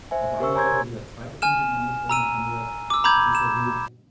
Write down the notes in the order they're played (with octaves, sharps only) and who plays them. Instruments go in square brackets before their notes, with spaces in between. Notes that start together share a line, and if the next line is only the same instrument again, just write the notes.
[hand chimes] C5 E5 G#5
G4 A#4 C5 C#6 E6
C#5 G#5 A#5 C6 G6 G#6
[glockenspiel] G#5 F6 E7
A#5 E6 D#7
D6 E6
A#5 B5 D6 G6 G#6
E7